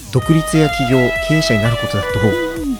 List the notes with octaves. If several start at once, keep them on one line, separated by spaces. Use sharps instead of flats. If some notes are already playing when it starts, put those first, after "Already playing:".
D#5
F5
E5
D5
B4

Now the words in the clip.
独立や起業経営者になることだとうん。